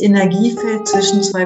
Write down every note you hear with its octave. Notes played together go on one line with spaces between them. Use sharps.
G4
G#4
G#4
G4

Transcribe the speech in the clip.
Energiefeld zwischen zwei